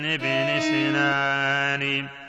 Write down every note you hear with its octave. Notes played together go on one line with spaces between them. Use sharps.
E4
D#4